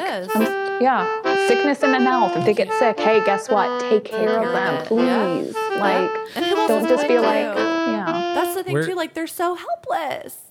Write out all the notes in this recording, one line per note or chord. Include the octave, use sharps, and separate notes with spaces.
A4
C4 E4 G4
A4
C4 E4 G4
A4
G4
F4
A4
D4 F4 A4
C4
B3
A3
B3
B3
F3 A3 C4
A4
G4
D4 F4 A4
F4
E4
D4
E4
D4
E4
G3 B3 D4
A3 C4 E4
E4
F4